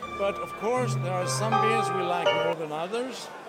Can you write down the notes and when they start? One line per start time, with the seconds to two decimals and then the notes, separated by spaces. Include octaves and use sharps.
0.02 D1 F4 D6
0.76 C3 A3
1.21 C3 D4 C5
1.52 G4 G#4 G5 D6 D#6
2.26 A#2 D#3 A#4 D5 C#7 F7 F#7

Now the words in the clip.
But of course, there are some beers we like more than others,